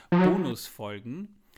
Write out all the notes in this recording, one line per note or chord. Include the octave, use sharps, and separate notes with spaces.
F3
F#3